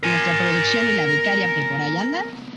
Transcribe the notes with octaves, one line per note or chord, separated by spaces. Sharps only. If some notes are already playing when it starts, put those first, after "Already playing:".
A#4 G#5